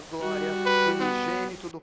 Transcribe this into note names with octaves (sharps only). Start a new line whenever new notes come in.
G3 F#4
B4
B3